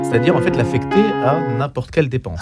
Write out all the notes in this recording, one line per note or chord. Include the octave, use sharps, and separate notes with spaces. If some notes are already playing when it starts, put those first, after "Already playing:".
Already playing: C#3 F4
B3
F3
C#3
C#3
C#3 G#4
C#3
B3